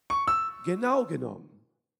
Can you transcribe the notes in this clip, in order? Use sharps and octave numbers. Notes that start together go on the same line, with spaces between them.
C#6
E6